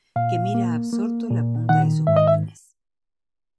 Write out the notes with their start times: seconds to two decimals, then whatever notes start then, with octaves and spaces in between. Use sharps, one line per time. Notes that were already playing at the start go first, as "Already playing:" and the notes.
0.16 A#2 F5
0.55 A#3
0.93 A#3
1.31 A#2
1.69 D#3 F#5
2.07 G#2 E5
2.16 D#5
2.27 E5